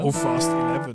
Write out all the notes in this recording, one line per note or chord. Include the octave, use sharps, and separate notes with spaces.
E3 D4 E4